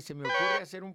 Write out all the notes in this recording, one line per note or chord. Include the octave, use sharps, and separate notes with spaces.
B4 C#5 G5